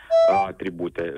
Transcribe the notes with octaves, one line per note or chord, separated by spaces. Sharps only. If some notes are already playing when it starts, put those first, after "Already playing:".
E5
G5